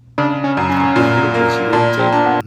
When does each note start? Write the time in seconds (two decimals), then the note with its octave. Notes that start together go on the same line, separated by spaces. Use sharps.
0.18 C#3 D4
0.44 C#4
0.57 F#2
0.70 C#4
0.96 A#2
1.34 A#3
1.73 A#2 D4
1.99 C4
2.12 D4
2.25 B3